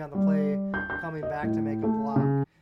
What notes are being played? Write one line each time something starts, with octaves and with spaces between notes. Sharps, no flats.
G3
G6
G6
D#5
A2
A3
C#3